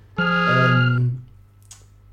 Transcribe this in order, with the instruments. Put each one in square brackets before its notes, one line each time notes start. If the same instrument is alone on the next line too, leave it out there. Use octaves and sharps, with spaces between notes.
[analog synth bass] F3 [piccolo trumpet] G#4 [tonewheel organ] F6